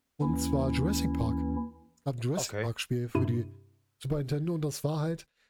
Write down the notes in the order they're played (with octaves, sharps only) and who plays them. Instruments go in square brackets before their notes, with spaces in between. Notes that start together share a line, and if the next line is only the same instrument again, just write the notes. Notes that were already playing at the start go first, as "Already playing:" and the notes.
[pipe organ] D#2 E3 C#4 E4
[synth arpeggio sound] G2 C3 E4 D#7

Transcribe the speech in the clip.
Und zwar Jurassic Park. Es gab ein Jurassic Okay. Park-Spiel für die Super Nintendo und das war halt,